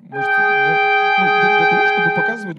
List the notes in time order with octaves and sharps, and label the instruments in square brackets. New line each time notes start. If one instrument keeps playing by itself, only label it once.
[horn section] G#4 G5